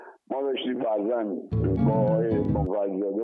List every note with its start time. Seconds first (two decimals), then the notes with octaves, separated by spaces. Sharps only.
1.51 D#2 A2 E3
1.77 C#3 F3 A#3 C#4
1.93 C3 F#3
2.07 E3
2.30 D1 G2 B3 C#4
2.48 D2 B2 D#3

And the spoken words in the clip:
ما داشتیم فرزن با آقای منقضزاده